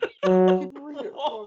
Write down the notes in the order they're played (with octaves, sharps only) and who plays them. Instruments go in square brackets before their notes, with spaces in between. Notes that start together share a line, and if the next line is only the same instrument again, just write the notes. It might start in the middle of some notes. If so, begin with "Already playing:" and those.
[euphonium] F#3